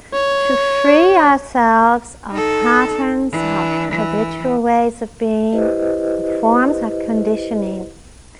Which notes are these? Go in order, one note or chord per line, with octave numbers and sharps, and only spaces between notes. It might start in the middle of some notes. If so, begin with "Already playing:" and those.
C#5
D#4 A4
E3 D4
E3
E4 G4 B4 C5 D#5